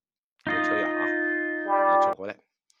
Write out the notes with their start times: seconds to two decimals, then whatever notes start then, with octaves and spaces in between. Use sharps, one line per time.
0.47 D#4 F4 D#5
1.66 G3